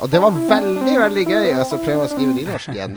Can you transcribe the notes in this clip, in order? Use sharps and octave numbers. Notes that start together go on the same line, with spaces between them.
D4
E4
C4
D4
D4
C4
D4
E4
B3
C4
E4
D4
D4
C4